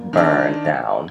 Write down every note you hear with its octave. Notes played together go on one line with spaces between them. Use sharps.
D#3 D4